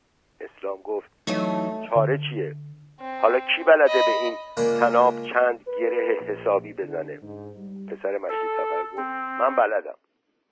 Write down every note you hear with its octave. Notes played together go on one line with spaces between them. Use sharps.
E3 F#3 A3 D#4
D3
C4
D#5 B5
C#2 A#3 D4 F4 A#4 B5
B4
A#1
D3
G#2
G3
A4
C4